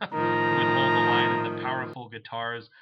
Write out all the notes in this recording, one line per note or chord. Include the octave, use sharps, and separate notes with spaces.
A2 D#3 F3 A#5